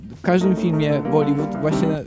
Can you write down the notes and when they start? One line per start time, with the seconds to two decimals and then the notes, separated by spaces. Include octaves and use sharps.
0.24 A2
0.41 A3 D#4 A#4
0.57 A2
0.73 A3 D#4 A#4
0.90 D3
1.05 G3 A#3
1.22 D3
1.39 G3 A#3
1.55 C2
1.71 C3 D#3 G3 D4